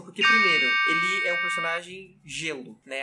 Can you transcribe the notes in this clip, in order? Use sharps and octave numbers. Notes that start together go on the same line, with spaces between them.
D6 G6 A#6 C#7 D#7 F7